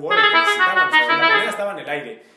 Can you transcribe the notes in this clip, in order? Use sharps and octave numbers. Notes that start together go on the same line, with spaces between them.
G#4
A4
G#4
E4
G#4
F#4
F#4
D#4
E4
E4
A4
G#4